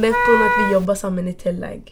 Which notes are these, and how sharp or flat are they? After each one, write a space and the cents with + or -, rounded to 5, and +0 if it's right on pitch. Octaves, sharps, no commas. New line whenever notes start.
B4 -25